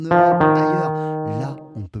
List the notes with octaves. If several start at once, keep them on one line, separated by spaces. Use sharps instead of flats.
F3
D#3